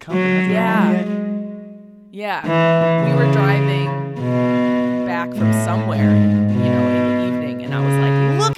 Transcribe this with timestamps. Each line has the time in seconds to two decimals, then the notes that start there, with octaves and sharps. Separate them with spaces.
0.12 F#3
0.70 G#3
2.46 E3
3.04 C#3
4.21 B2
5.37 A2
5.95 G#2
6.53 B2
7.71 C#3